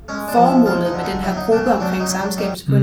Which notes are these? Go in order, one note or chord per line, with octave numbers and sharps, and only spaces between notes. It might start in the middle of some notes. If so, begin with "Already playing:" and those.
G#3 C#4
D4
F3
E4
G#3 F4
D#4
D3
D#4
F#3 E4
D#4
C#3 D4
C4
F#3 D4
D#4
F#3
D4
G3 D#4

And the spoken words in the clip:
formålet med den her gruppe omkring samskabelse på mm.